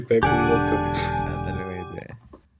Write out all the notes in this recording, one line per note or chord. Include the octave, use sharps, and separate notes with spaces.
E1 D3 D4 G4 D5 F#5 G#5